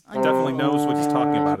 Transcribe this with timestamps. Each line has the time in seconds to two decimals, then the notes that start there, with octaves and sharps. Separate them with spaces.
0.15 C3
0.57 D3